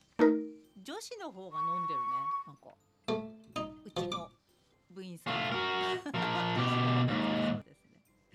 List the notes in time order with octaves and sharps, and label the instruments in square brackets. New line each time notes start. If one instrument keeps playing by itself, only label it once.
[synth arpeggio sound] A3 D#4 A#4
[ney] C#6
[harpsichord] A3
D#4
F3
D6
[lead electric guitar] A3 F4
F#4 A#4
F3 A#4
B2 G4
D#2 G#2